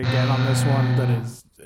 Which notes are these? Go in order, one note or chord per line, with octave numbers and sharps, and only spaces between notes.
B2 C5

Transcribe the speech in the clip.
again on this one that is